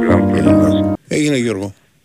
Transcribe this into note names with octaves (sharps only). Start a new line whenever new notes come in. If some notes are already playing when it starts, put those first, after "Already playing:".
Already playing: A#3 F4
G2
G2 D#4